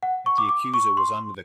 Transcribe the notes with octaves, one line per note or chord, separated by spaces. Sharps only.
F#5
C#6
D6
D6
C#6
C6